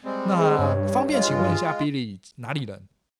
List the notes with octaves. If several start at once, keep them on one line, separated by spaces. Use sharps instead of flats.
G3 G#3 C4
G#4
G2 C#5
G#3 F4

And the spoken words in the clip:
那方便请问一下，Billy 哪里人？